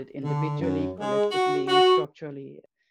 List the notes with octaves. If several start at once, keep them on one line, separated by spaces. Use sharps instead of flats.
D3
F#2
G#3
F#4
F#4